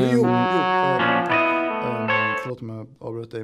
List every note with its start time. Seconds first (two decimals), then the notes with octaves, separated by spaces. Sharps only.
0.24 F#3
0.99 A#2 F3 C#4 D4
1.30 B3 E4 D5 D#5
1.70 A3
2.08 A4 C5 C#5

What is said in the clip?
Jo, ehm, jo, jo um, um, förlåt om jag avbröt dig.